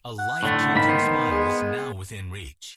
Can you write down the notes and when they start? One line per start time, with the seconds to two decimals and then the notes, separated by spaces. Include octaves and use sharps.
0.19 F#5
0.43 A2 D3 A3
0.74 G#2 D#3 A#3 B5
0.89 B3 C5
1.31 G#3